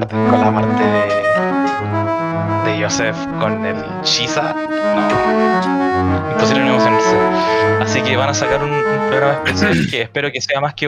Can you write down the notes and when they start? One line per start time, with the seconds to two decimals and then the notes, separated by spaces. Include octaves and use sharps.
0.11 A2
0.25 B3
0.39 A2
0.53 A2
0.67 B3
0.80 G#3
0.94 D#5
1.08 D#5
1.23 D#5
1.35 F#3
1.50 C#4
1.64 G#4
1.78 G#2
1.92 E4
2.06 E4
2.19 E3
2.32 G#2
2.47 E4
2.61 E3
2.74 E3
2.89 C#4
3.02 E3
3.17 C#4
3.30 E3
3.44 A3
3.57 A3
3.72 D#3
3.86 F#3
3.99 D#3
4.13 D#3
4.28 D#4
4.41 D#4
4.55 D#4
4.69 D#4
4.83 G#3
4.97 D#4
5.10 F#4
5.25 A3
5.37 F#4
5.52 F#3
5.65 C#4
5.79 F#4
5.93 F#2
6.07 D#3
6.21 D#3
6.35 A3
6.48 C#4
6.63 A3
6.77 E4
6.90 A4
7.05 F#3
7.18 E4
7.32 E4
7.46 A4
7.59 G#2
7.74 A3
7.88 D#4
8.02 G#2
8.15 D#4
8.29 D#4
8.43 A4
8.57 A4
8.70 A4
8.85 G#3
8.99 A4
9.13 D#4
9.26 D#3
9.41 F#2
9.54 D#3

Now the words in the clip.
parte con la parte de de Joseph con el Shiza no imposible no emocionarse así que van a sacar un, un programa especial que espero que sea más que